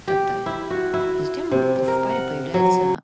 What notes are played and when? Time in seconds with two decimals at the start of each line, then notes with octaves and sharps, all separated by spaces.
0.08 G4
0.46 E4
0.70 F#4
0.94 E4
1.51 C3
1.88 A#4
2.10 F#5
2.54 F#3